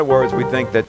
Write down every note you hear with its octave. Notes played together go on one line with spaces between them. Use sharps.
C2 G4
A#4
C3 D#3 G3 G4
A#4
G#2 C5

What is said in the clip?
of words we think that